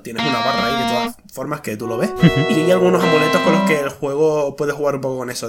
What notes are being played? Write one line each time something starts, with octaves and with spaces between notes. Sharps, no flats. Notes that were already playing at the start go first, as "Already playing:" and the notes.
A#3
F#4
B2 A#4 E5
C4 E5
F#3 G3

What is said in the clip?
Tienes una barra ahí de todas formas que tú lo ves. Y hay algunos amuletos con los que el juego puede jugar un poco con eso